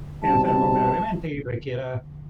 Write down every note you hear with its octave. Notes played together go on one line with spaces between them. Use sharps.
B2 G3 C4 D#4 A5
A5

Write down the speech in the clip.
enfermo gravemente y requiera